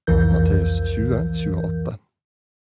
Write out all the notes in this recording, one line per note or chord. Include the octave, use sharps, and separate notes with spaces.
C2 F2 E3 A#4 G6